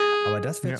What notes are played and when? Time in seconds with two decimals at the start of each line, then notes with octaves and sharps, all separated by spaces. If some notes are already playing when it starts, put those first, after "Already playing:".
Already playing: G#4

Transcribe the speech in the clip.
Aber das wäre ja.